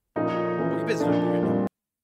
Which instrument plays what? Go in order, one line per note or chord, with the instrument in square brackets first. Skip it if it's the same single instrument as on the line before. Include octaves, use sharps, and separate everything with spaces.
[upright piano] A#2 F3 A3 C#4 F4 [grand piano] D#4
[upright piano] E3 A3 C#4 E4
[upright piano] A#2 F3 A3 [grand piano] D4
[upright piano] A#2 G3 C4 D#4